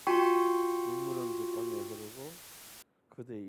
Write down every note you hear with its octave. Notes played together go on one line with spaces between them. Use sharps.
F4 F#4 G5 C6 C#6